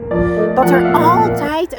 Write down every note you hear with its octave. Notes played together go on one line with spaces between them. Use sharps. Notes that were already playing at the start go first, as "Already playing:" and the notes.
Already playing: A#3
F3 D5
A3 D#5
F3 F#5
F5
A#2 E5
F5
A#2